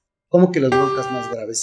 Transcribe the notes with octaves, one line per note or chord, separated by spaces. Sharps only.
G4